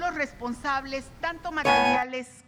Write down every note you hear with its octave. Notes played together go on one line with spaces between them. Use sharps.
A2 B3 C#5 G#5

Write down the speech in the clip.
los responsables tanto materiales